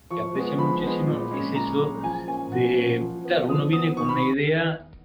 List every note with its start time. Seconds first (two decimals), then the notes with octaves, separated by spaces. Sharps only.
0.11 F3 C#6
0.35 G#3 B3
0.59 F3 B5
0.83 G#3 B3
1.07 A#2
1.31 G#3 C#4
1.55 A#2 A#5
1.80 G#3 C#4
2.03 F3 G#5
2.28 A#3 C#4 G#5
2.52 F3 F#5
2.76 A#3 C#4
3.01 F3
3.25 B3
3.48 F3 D#6
3.73 B3 D#6
3.97 D#3 C#6
4.09 B5